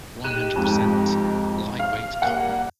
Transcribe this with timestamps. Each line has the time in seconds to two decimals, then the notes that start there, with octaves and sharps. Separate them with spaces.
0.24 D#4 G4 F#6 D#7 E7
0.56 F2 G#2
1.79 F5
2.22 G3 A#3 G4 F#5